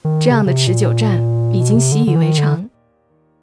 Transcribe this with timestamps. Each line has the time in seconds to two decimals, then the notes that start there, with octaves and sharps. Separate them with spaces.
0.05 D#3
0.31 C3
0.35 C#3
0.46 C#3
0.51 C3
0.67 A#2
1.60 B2
1.76 C3
1.92 D3
2.07 D3
2.16 E3
2.22 D#3
2.38 D3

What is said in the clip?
这样的持久战已经习以为常。